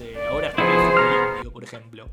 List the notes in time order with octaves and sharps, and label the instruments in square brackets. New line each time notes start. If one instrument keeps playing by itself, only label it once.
[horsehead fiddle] D5
[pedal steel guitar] F3 B3 E4 [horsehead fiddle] G#4 C5
[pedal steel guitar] B3 A#5 F6